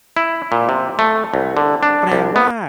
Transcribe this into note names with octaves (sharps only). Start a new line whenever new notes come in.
E4
A#2
C3
A3
C2
D3
D4
C2
B3